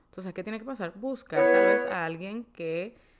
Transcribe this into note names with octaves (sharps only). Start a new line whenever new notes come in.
B3 E4 B4 C#5